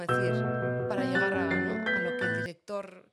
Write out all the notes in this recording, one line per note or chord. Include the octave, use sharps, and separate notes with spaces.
B2 E6 G6
A3
B2
B2
B2
C4
G3 F#6 A6
F#2
F#3 A6 C7
A3
B3 G6 B6
B3
A2 F#6 A6